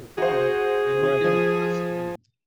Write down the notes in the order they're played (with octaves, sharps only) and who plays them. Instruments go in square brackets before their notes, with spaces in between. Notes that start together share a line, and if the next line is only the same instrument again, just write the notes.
[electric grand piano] F#4 C5 [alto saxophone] G#4
[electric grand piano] F3